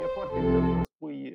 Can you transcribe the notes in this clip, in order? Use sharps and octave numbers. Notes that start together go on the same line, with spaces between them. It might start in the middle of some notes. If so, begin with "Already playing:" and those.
Already playing: C5
C2 C3 F3 A4